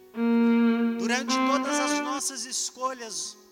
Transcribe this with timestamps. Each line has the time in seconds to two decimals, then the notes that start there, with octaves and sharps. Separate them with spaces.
0.16 A#3
1.29 C4
1.67 D4